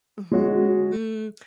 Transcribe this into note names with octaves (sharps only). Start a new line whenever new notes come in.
G#3 C#4 F#4